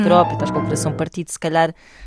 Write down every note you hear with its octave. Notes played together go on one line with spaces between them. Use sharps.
A1 G#5
A2 A5
B1 B5
A2 C6
F1